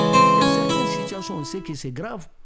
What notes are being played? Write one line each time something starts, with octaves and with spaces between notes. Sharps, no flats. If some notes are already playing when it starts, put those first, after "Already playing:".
Already playing: C#3 E3 G#3
C4 C5
C#4 C#5
E4 E5